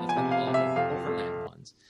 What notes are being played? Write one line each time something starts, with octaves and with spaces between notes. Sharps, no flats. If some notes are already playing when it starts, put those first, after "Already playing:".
Already playing: F3 B3 A5
G#5
C3
F5
C3
E5
F2 F5
F2